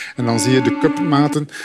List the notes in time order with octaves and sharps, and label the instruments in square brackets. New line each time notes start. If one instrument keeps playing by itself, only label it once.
[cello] C#4 D4